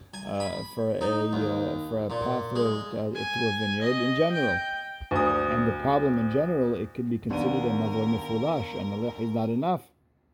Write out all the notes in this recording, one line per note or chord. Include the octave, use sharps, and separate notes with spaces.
G#5
B5
D#4
D#2
A#2
G#3
G#5
D#5
G5
D2 D#6
D#2 B3 D4 A#4 D#7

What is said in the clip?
uh, for a uh, for a pathway uh, through a vineyard in general. And the problem in general, it could be considered a mavoy mefulash, and a lehi is not enough.